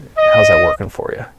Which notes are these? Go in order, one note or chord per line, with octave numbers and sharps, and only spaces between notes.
D#5